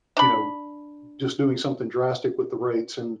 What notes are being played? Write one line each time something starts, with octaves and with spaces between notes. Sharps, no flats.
D4 B5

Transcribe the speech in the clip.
you know, just doing something drastic with the rates and